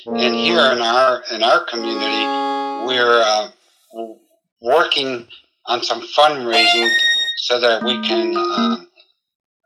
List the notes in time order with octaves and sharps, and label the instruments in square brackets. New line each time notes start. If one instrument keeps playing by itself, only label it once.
[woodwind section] F2 A#2 A#3
[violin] C#4 G#4
[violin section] F5
A#6
[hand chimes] A3
F4
D#6
A#3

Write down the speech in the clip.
And here in our in our community, we're uh, working on some fundraising so that we can um,